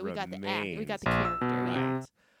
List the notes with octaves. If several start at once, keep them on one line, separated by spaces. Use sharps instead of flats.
A#1
E6
B2
C3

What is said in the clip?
We got the act. We got the character. Yeah. Right.